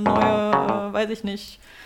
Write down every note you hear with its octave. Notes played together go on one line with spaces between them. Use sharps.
F#2 B2
A2
F#2 B2
C#3 F#3
A2